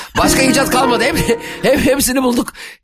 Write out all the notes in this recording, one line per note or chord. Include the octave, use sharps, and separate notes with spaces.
C#2 C#3 F3 D#4
D#4
F4
A#4
B4
A#4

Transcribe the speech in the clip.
başka icat kalmadı. Hep, hep hepsini bulduk